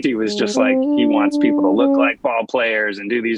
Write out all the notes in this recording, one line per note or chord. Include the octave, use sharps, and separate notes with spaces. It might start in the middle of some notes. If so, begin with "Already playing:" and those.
G#3
C4
D4
D4
C#4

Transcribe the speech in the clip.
He was just like he wants people to look like ball players and do these